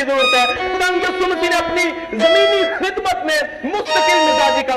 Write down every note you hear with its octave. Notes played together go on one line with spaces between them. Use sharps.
D#6
F#4
E4
E5
D#5 A#5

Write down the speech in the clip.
ضرورت ہے۔ خدا یسو مسیح نے اپنی زمینی خدمت میں مستقل مزاجی کا